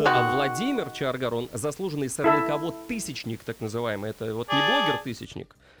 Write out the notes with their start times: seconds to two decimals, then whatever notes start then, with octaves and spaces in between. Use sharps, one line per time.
0.06 D#3 G#3 F#4
2.24 E4 A4 E5
4.50 G#4 D5 A5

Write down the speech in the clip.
да, да, а да. Владимир Чаргар, он заслуженный сарлыковод-тысячник, так называемый. Это вот не блогер-тысячник,